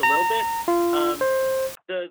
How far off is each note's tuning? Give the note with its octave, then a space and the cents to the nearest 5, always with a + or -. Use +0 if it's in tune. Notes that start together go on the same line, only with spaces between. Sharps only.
A#5 -25
F4 -20
C5 +15